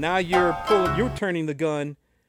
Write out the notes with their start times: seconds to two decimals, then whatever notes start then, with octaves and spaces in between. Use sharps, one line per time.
0.32 C#3 C5 F5 G5 A5 D#6
0.67 C#4 E4 E5 C6
0.85 C#2 F#4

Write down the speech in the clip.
Now you're pulling. You're turning the gun